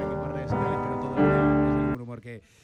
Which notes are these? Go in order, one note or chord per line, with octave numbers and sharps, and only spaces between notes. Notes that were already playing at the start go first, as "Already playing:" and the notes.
Already playing: D#2 D3 G3 D4
G#2 G3 B3
D2 D3 G3 D4